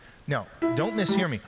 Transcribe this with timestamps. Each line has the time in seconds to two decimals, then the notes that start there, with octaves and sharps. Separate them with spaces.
0.62 E4
1.08 G3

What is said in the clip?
Now, don't mishear me.